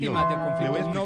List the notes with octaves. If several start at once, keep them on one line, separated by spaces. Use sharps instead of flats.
E3 C6
E3
G3